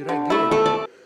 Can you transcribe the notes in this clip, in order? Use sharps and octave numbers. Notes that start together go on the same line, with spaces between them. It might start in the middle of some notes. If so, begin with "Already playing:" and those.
Already playing: G4
D3
A3 E4
A3 A4
D5